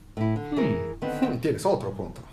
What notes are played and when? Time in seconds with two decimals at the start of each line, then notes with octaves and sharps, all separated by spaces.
0.17 A2 E4
0.36 D3
0.56 E3 G#4 A#4
1.02 D3 D#3 B3 C4 D4 B4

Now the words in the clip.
Hmm. Hmm, Tienes otro punto.